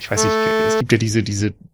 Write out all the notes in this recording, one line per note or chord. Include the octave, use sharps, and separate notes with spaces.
A3